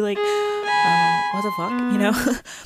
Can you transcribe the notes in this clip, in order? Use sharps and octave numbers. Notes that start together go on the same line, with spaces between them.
G#4
G#5 B5
C6
B3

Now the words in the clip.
like, uh, what the fuck, you know?